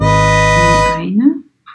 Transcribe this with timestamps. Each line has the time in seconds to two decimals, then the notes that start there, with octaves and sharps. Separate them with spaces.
0.01 G#1 B4 D#5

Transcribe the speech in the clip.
das ist meine eine